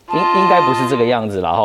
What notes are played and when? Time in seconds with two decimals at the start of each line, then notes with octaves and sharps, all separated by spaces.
0.11 F4 D#5 A5